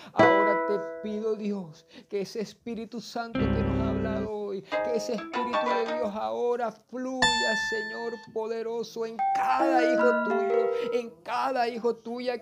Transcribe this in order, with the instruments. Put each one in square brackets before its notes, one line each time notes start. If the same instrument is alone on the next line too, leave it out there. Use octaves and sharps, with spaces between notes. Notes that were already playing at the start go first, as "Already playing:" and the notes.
[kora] E4 B4
[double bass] G#1 C#2 [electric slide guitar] G3 C4
[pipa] D#4 G#4 C5
E4
F4 F#4 B4 A5
D#4 G4 A5 C#6
G3 A3 D4 B4
F3 D#4
[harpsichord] A5
[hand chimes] G5
E4 D#5 F5
D#5 F#6
A#3 B5 F6
G4 F5
A#4 B4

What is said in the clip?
Ahora te pido Dios que ese Espíritu Santo que nos ha hablado hoy, que ese Espíritu de Dios ahora fluya, Señor poderoso, en cada hijo tuyo, en cada hijo tuya